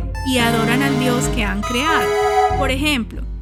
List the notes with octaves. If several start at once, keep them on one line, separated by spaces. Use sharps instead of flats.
A5
D3 D#3 G#3 F5
E5 B5 D#6
G#4 F#5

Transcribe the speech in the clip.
y adoran al Dios que han creado. Por ejemplo,